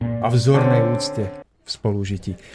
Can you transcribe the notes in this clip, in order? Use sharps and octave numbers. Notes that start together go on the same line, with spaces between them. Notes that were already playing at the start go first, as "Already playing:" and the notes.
A#2
D3 C4 C#4